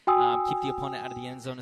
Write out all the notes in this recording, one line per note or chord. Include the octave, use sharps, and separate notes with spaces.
F#4 G5 G#5 D#6 E6